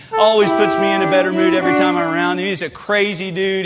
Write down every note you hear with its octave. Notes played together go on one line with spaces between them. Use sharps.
A4
E4 G4
D4
E4
D4 F#4